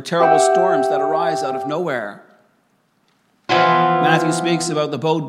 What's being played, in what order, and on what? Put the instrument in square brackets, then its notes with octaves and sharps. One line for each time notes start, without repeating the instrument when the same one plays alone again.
[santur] G4 E5 F#5 G5
[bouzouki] E3 F3 B3 F4